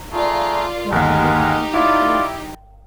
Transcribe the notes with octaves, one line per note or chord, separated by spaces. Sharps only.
A3 F4 G#4 D5 A#5
G1 D#2 G#3 D#4 G4 A#4 F#5
E4 F4 D5